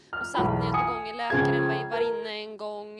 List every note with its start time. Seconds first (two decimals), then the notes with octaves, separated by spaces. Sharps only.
0.13 F6
0.35 B1 E2 E3 B5
0.74 G#5 D#6 C#7
1.30 C#2 C#3 F3 F4 G#4 G#6
1.93 A#4